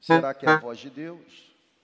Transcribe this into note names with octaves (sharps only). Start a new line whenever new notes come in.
E3
D#3